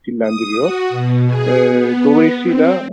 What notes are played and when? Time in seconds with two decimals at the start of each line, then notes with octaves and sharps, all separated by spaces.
0.22 D#6
0.60 F#4
0.89 B2
1.26 G#4
1.73 B3
2.43 C4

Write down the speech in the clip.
dillendiriyor. E, dolayısıyla